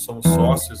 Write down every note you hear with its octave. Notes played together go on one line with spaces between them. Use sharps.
E2